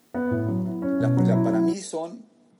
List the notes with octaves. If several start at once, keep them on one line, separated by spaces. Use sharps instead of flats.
B3
A2
F#3
E4
C#4
B2
F#3
E4
E4